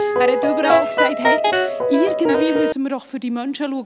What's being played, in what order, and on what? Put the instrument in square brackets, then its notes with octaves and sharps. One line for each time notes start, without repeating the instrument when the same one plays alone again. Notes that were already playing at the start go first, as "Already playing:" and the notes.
Already playing: [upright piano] G#4
B4
D#5
[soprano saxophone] D#4
[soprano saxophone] E4 [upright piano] E5
[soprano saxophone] B4 [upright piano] D#5
[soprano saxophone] A#4 [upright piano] D#5
[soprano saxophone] G#4
[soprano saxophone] F#4 [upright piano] C#5
[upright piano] B4
[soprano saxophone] E4
[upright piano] D#5
[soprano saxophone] C#4 [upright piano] A#4
[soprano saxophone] D#4 [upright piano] B4
[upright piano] A#4